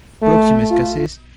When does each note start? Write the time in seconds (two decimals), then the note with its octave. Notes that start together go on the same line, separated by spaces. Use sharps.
0.22 A3
0.71 F4